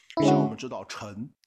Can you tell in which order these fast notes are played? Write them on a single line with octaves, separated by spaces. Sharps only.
E4 D3 G#3 C#4 F#4